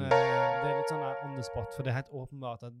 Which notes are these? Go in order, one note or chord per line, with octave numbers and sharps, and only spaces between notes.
A#4 C#5 F5 A5 A#5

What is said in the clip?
uh, Det er litt sånn eh, on the spot, for det er helt åpenbart at